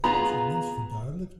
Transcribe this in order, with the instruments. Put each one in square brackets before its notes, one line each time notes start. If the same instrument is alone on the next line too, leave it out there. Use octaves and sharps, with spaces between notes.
[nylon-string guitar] B3 F4 G#4 [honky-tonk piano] A#5